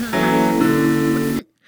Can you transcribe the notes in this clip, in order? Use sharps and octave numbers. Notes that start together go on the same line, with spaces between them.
E3 F#3 A#3 C#4 E4 A4
D3 A#3 C#4 E4 A4
A#3 C#4 F#4